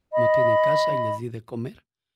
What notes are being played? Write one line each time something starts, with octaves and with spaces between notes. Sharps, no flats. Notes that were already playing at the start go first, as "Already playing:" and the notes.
D#5 B5